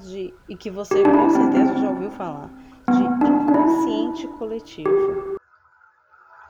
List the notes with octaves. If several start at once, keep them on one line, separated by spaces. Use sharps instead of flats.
G4
D4
E4
C4
C4
B3
D4
D4
E4
G4